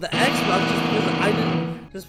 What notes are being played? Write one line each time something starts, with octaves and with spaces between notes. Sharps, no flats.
E3 A#3 B3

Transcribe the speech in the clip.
the Xbox just because I didn't just